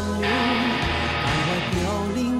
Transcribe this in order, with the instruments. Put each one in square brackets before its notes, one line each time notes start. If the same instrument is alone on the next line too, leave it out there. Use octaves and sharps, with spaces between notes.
[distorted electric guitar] A#2 C#3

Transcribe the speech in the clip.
留？感怀飘零